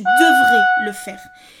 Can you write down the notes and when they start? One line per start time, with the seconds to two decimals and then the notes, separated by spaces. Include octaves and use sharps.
0.07 F#5